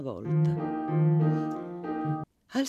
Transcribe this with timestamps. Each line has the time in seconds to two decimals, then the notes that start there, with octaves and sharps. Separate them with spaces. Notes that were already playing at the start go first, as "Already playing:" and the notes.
0.25 D#3 F3
0.56 A#3 D#4 G4
0.88 D#3 F3
1.19 A#3 D#4 G4
1.51 F3
1.83 A#3 D#4 G4
2.04 D3